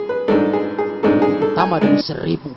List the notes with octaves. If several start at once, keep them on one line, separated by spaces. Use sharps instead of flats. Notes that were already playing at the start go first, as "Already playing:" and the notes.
Already playing: G#4
B4
G#2 G#3 D4 A4
G#4
G#4
G#2 G#3 D4 A4
G#4
A4
G#5
G#3 D4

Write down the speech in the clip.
Lebih utama dari seribu